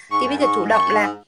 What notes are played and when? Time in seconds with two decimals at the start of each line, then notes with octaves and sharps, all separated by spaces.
0.11 G#2 C#6
0.25 F#2
0.38 G#2 C#6
0.71 F#2 C#6
0.92 G#2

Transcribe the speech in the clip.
Thì bây giờ chủ động là